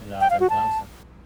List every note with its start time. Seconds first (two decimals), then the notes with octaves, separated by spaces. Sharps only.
0.20 G5
0.30 F5
0.40 F#4
0.50 A5